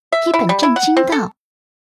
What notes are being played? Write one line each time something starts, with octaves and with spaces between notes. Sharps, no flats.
E5
E4
G3
E4
F#5
C4
A4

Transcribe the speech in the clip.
一本正经道